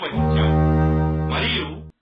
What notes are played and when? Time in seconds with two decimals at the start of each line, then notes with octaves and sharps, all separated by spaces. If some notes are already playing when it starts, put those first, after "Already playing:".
0.12 D#2 D#3